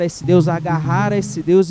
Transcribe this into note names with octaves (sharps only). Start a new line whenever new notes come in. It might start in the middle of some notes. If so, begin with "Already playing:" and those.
C3
D#3
D#3
D#3
C3
G#3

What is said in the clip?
a esse Deus, agarrar a esse Deus